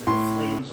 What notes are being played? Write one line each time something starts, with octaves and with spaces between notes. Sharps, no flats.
A2 C6